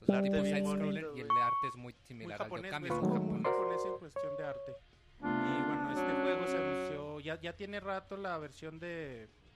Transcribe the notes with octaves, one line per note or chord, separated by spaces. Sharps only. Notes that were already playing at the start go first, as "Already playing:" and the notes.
G3
C#6
D2 F4 B4 C#6
D#3 F#3 G#3 A3
F#4 A#4 C5 D5 C6
C#5
C3 A3 B3 D4 F4
F#3 C#4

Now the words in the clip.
O El sea, arte tipo side-scroller y el arte es muy Muy similar al japonés, Yokami, güey, es un muy juego muy japonés. en cuestión de arte. Y bueno, este juego se anunció, ya, ya tiene rato la versión de